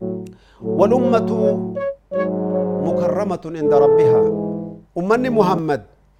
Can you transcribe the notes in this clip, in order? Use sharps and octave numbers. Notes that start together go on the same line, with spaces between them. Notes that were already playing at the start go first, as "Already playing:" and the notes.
Already playing: A2 F#3
A2 F#3 A4
C5
C#5
C#5
G#2 F#3 C#5
C#5
C5
G#2 E3 G#3 A4
D#2 D#3 G#3